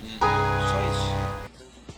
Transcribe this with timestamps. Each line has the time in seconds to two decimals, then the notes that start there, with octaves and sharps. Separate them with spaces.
0.21 C2 G2 G#4 B4 G5 G#5 A#5